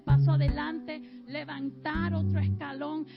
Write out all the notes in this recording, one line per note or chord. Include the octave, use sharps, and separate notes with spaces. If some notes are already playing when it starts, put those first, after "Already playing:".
C#3
B3
G2